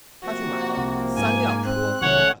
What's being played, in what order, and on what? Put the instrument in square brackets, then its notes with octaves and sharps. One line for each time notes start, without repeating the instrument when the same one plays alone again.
[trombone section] C3 F3 A#3 [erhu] F#4
[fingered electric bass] C2
[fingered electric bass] G#2 [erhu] G#5
[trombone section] C4 [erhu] F#6
[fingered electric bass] B1 C3 D#3 [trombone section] F3 A3 C#4 [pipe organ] C#5 F#5